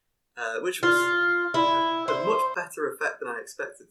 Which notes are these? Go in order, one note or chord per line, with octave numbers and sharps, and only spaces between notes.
F4
E4
C5